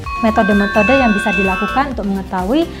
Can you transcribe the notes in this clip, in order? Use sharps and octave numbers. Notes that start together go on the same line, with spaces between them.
C#6
G6
A6
E7
F#6
G6
E7
E6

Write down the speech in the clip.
metode-metode yang bisa dilakukan untuk mengetahui